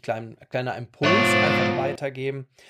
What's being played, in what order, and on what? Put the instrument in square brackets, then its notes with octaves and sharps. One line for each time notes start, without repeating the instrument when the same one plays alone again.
[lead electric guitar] G#2 B2 [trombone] F3 [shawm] D4 [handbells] C#5 E5 C#6